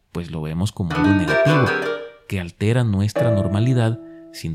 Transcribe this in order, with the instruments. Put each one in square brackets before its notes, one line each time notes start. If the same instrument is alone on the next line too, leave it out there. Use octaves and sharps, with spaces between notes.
[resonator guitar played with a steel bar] D3 B3
D#4
F4 G4 A#4 C5 E5
D3 C4 F#4 A4 B4 D5
F#3 C4 G4 G#4 A#4
A#4 D5
[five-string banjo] E3 D5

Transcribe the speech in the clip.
pues lo vemos como algo negativo, que altera nuestra normalidad sin